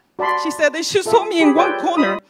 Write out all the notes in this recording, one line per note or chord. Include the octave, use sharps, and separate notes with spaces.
F#4 D5 A5 B5 C6
F4 A4 E5
G4 G#4 B5
F4 B4 C#5 D5 G5 E6
F4 D#5 B5 D#6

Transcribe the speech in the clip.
She said that she saw me in one corner.